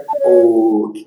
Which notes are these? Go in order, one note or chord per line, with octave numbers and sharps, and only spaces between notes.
A5
D5
C#5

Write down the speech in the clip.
o,